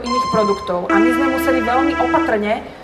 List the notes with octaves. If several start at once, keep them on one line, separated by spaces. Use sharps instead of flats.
C6
E4